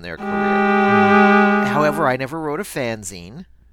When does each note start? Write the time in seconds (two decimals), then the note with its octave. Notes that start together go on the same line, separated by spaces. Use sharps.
0.22 G#3 G4